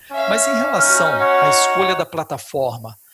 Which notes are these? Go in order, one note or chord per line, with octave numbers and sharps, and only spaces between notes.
C#4 E5 F5
D#4 F#4 F6
C#5 F#5